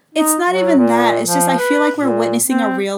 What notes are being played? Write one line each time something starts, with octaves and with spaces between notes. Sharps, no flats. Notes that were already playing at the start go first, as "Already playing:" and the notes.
D#4
F#3
A#2
F3
B4
A#2
C4